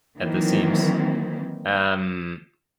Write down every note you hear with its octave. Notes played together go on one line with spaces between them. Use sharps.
D#3 E3 F#3 A#3 C4